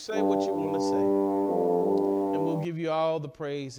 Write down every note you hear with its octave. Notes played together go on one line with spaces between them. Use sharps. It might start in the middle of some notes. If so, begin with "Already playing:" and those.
G2
G2
F2
G2